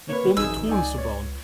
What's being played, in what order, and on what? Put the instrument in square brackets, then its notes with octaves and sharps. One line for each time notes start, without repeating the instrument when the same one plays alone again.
[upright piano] A#3 B4 [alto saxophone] C#5
[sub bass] A1 [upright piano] F#2 D#4 [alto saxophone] G#4 [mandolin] E6
[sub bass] C#2 [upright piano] D#4 G#5 [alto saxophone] D5
[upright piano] C#5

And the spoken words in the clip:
um Truhen zu bauen.